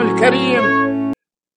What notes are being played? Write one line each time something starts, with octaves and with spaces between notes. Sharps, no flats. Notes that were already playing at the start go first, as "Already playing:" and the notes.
Already playing: A2 F#3 A3 C#4
A2 A3 C#4 C#5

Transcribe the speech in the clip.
الكريم.